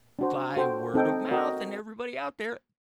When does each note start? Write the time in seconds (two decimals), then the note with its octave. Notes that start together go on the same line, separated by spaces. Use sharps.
0.19 D4 F#4 C5
0.57 F#4 A4 C5 G5
0.94 C4 D#4 A4 D5 G5
1.31 F#4 A#4 D#5 G5